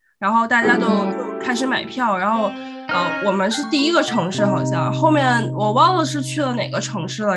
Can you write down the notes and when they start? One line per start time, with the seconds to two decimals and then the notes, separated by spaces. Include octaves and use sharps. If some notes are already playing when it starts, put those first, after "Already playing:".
0.62 F#3 G3 A3 C#4 E4 G4
2.33 C4
2.89 C#4 D#4 F6
3.51 G5 A5 F#6 G6
3.63 A3 C#6
3.79 E4 F4 A4 B5
3.95 D#5 G5 D6
4.08 C3 F#5
4.34 C3 D#4